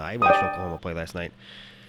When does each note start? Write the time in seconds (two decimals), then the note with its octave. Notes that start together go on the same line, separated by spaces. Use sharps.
0.22 D#6
0.26 G5
0.30 D5